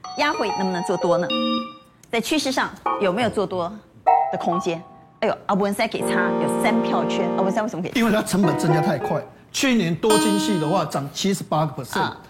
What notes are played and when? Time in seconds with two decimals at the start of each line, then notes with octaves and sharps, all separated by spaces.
0.04 F#5 D6
0.34 A4 A#5
0.49 G#5
1.01 C5
1.30 A#3 D#4 D6
2.86 E4 A4 C5 G#5 B5 C#6
4.06 A#4 E5 F#5 G5 A#5 B5
4.52 C#6
5.98 F3 G3 A#3
8.43 D#4 F4 F#4 B4
8.68 F4 B4 G5
9.01 G#4 G5
10.10 D#4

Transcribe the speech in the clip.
压回能不能做多呢？在趋势上有没有做多的空间？哎呦，阿文塞给差有三票圈，阿文塞为什么给？因为它成本增加太快，去年多晶矽的话涨七十八个 percent，